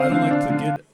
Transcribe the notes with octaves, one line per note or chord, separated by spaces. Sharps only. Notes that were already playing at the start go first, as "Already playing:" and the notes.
Already playing: C4 F5
D3
D4
D3